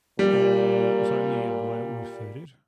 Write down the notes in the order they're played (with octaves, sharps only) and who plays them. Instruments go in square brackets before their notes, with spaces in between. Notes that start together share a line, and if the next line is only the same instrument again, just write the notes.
[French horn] A#2 [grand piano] G3